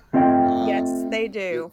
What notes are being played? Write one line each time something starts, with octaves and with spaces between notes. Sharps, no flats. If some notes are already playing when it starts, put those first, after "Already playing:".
A3 C4 F4 D#5 F#5 G5